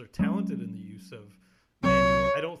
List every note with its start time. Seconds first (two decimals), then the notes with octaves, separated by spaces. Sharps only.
0.19 F#3 G#3 C#4
1.84 C2 F#3 C4 C#5